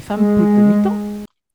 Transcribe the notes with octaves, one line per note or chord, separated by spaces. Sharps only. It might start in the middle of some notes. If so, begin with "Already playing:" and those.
G#3